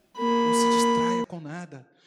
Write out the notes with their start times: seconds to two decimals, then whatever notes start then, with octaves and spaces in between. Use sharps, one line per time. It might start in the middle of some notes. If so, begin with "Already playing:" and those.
0.18 A#3 B5